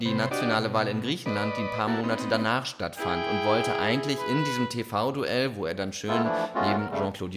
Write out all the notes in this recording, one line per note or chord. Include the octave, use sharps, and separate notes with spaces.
C3 B3 C5
D4 F#4 G4 D5 D#5
B2
B4 D5 D#5
A#3 E4 F#4 A4
B3 C4 D#4
E4 G#4 G5
B4
G#3 A3 B3 E4 F4 A4
E3 F3 A3 D4 E4
G#3 A3 B3 C#4 F4 F#4
A#4
C#3 G3 A3